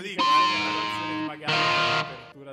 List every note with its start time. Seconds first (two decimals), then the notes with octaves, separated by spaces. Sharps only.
0.19 D#4 C6
1.49 D#3 F4